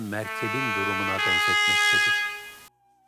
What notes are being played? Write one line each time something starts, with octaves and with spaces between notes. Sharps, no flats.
A3
G#4